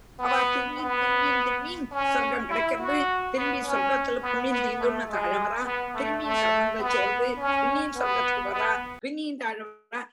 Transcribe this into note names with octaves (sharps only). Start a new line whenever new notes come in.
B3
B3
C#4
E4
F#4
B3
C#4
B3
B3
A3
G#3
B3
A3
A3
B3
C#4
B3
B3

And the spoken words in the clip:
அவ திரும்பியும் திரும்பியும் திரும்பியும் சொர்க்கம் கிடைக்கிறது. திரும்பி சொர்க்கத்துல புண்ணியம் தீந்தோன்னு தாழ வரா. திரும்பியும் கர்மங்கள் சேர்ந்து பின்னியும் சொர்க்கத்துக்கு வர்றா. பின்னியும் தாழ வரா.